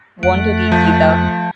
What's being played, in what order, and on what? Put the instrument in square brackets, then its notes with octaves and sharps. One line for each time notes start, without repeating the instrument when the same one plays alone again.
[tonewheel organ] F2 F#5 [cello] A3 [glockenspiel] D7
[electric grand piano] F3 [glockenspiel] A5 G6